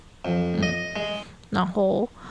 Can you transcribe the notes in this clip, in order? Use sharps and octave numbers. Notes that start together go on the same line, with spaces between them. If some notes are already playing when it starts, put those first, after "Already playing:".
F2
D#5
G#3